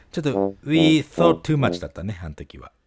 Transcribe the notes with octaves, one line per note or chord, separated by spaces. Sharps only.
G2
F2
E2
F2